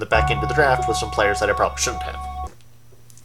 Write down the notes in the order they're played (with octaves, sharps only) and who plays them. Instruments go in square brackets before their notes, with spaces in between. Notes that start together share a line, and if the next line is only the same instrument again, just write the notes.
[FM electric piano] C#2 F#5 C#6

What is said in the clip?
the back end of the draft with some players that I probably shouldn't have.